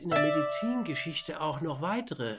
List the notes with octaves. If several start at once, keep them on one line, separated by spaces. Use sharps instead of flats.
D5 E5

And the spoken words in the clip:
in der Medizingeschichte auch noch weitere